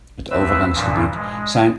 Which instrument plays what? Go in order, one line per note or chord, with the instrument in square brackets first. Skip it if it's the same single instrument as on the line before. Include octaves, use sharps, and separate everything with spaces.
[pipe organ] D#2 C4 B4 E5 E6
G2 A#2 E3 F3
G#3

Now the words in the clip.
het overgangsgebied, zijn